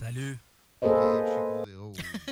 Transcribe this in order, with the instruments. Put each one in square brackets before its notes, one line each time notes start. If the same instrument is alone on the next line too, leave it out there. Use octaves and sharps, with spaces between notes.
[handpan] A#3 G#4 A4 B4 C5 D#5